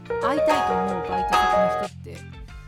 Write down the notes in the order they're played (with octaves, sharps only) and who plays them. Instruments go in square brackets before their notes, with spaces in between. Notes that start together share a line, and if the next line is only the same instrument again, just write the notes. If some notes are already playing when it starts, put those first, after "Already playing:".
[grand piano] A#4
C#5
D#5
[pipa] F#3 C#4 G#4 [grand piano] F#5
[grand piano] A#4
A#4
G#5
[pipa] F#3 C#4 G#4 [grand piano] F#5
[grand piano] D#5